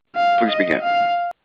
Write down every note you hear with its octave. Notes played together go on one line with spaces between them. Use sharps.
F5
D#5
F5